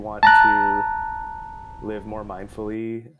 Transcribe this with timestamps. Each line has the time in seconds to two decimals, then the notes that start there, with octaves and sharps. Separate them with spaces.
0.23 A5 A#5 F#6